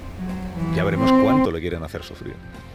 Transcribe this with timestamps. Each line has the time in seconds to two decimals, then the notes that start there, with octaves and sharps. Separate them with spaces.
0.17 F#3
0.57 E3
0.97 C4